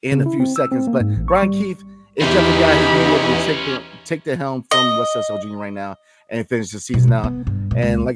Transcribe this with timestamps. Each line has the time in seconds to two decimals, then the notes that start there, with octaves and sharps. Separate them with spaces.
0.12 C#3
0.26 E4
0.40 C4
0.56 E6
0.72 C4
0.87 A#3
1.00 G#2
1.16 A1
1.28 C#6
1.43 G3
2.21 E2 E3 C#4 D#4 G4 C5 B5
4.71 D#5
6.94 B2
7.08 E3
7.24 B3
7.47 G2
7.71 B2
7.82 C#2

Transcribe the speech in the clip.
in a few seconds. But Brian Keefe is definitely a guy who's going to be able to take the take the helm from Wes Unseld Jr. right now and finish the season out. And like